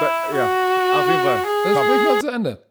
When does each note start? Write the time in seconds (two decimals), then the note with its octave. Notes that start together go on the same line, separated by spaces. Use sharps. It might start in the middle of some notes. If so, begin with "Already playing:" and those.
Already playing: E4
0.36 F#4
1.47 G#4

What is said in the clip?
Da, ja, auf jeden Fall. Äh, Komm. sprich mal zu Ende.